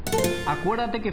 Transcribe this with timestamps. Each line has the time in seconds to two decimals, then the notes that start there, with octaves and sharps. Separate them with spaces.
0.07 F#5
0.12 A4
0.18 C5
0.24 F4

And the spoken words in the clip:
Acuérdate que